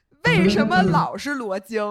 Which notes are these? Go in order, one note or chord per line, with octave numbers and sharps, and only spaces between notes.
E3
F#3
G#3
A3
F#3
E3